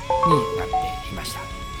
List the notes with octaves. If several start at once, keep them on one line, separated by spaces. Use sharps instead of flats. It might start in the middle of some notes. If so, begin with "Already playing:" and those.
C5 A5
C#6
A4 C6
A4
F#5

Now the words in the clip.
になっていました。